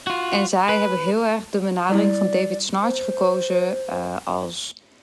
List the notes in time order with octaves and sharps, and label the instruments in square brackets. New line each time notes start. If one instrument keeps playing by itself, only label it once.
[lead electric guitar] F4 F#4
B4
[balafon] G3 E4 [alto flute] D5
[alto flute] C5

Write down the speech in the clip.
En zij hebben heel erg de benadering van David Snarch gekozen uh, als,